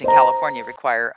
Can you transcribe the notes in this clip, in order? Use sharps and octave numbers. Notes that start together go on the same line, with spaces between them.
C5 D#5 A#5